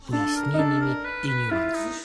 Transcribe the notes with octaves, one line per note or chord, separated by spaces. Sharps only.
D4 A4
A#4
D#4
D4 A4
A#4
B4
B4
E4 F4
D#4